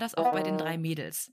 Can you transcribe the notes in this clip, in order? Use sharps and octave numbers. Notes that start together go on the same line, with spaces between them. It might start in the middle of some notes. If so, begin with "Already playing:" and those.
E3
B3
D#3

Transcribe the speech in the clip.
das auch bei den drei Mädels